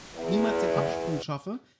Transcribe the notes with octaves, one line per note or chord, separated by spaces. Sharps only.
E2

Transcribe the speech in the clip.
niemals den Absprung schaffe,